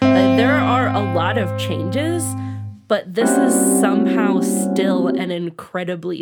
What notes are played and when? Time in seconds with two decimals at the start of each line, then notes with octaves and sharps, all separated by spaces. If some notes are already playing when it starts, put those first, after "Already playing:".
0.02 G#2 C4 E5
3.20 G3 A#3 C4 C#4 E4 F#4